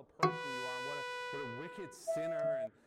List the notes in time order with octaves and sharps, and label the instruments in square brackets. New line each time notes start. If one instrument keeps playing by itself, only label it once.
[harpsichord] F#4 [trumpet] B4
[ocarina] E5